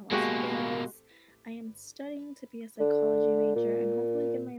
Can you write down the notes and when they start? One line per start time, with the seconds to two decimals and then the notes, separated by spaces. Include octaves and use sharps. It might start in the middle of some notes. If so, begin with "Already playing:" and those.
0.12 B2 G#3 A#3 F#4 G4
2.80 D3
3.55 A#2